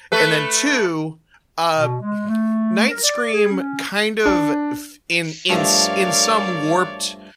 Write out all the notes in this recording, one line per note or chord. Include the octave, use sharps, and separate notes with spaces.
A3 A4 B4
B2
G#3
A3
A#4
D5
G#4
C#4
D4
G2 F3 A3 A#4 C#5 D5 F5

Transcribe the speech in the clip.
and then two, uh Night Scream kind of in in in some warped